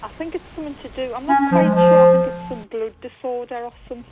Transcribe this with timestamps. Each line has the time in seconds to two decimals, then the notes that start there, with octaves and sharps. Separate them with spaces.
1.29 C#4
1.40 C#4
1.52 F3
1.63 G#3
1.75 F3